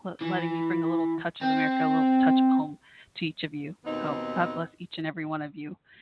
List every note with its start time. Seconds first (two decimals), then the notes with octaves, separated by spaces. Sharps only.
0.21 E3
1.41 C4
3.85 D#2 B2 B3 C4 D#4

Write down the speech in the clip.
letting me bring a little touch of America, a little touch of home to each of you. So God bless each and every one of you.